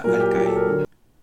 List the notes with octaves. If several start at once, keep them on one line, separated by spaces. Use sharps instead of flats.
A#2 F#3 A#4
G4
A#2 F#3 G4
A4
A#4
D3 F#3